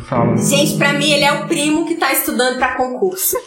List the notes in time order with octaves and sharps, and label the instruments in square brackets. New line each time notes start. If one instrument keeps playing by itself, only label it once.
[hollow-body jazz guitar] D#3 E3 F#3 G#3 B3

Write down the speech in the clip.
Falando. Gente, pra mim, ele é o primo que tá estudando pra concurso.